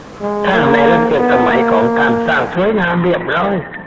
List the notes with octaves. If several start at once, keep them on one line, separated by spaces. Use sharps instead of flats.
G#3
A#3
B3
A#3